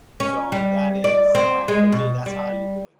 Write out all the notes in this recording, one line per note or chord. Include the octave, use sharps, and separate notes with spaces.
C#4
G3
D5
C4
G#3
B2
G3